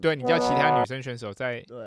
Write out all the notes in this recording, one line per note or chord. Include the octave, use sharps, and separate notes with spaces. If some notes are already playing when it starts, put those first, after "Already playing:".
B2 F#3 B3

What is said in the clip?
对，你叫其他女生选手在